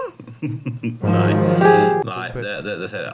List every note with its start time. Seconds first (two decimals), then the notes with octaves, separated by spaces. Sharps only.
1.03 G#2 D#3 F3 F#3
1.61 G4 G#4